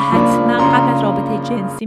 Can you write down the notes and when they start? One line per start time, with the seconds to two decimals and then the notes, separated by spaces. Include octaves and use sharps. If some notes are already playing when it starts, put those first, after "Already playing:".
Already playing: C#3 B5 C#6 D6
0.12 F3 A#3 D4
0.59 C#3 A#5 C6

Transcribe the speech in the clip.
حتما قبل از رابطه جنسی